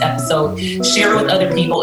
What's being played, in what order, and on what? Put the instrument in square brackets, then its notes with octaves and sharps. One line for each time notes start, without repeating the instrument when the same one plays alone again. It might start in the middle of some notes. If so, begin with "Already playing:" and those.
Already playing: [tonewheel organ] B2 E5
C#4
E4
F#2
F#3
B3 E5
E4
C#3 C#5
E3
B3 B4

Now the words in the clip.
episode, share it with other people.